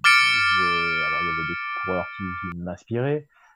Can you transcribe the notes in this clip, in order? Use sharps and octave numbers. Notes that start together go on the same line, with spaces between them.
D6 F6 A6 C#7 D7